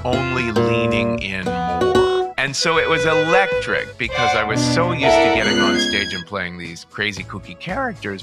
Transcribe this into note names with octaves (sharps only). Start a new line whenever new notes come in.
F4
A#2
B3
F#4
F#4
B4
C5 D5 F#5
B2 D4
E4 A4 A#4 D5 E5 F#5
C#2 B3 F#6 C7
G#6